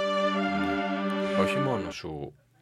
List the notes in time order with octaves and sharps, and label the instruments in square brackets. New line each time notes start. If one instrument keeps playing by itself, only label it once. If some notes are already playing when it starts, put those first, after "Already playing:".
Already playing: [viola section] G3 D4 D5
F5
D5